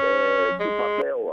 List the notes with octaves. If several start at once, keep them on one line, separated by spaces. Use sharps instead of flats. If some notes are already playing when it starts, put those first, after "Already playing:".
Already playing: C#4
G#3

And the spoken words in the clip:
É, do papel.